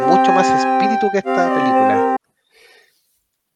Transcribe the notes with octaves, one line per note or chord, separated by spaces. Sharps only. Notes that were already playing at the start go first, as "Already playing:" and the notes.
Already playing: C4 G4
G5
G#5
G5
G#5
G5
C4 G4 F5
D#5
D5
C5
A#4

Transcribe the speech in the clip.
mucho más espíritu que esta película.